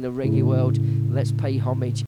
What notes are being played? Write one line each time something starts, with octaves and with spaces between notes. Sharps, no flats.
A2 C#3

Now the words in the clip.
the reggae world. Let's pay homage